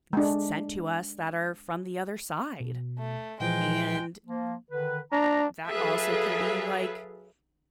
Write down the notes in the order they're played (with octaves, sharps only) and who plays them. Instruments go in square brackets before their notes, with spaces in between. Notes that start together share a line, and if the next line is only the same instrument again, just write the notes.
[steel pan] G#3 D4
[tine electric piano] B2
[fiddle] A3
[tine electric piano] A#2 E3 F3 [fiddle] G#3 G5
[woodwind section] F3 A#3
D3 D#3 B4
[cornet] D4 [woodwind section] A#5
[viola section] F#3 G#4 A4 B4 E5 F5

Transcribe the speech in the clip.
sent to us that are from the other side, and that also can be like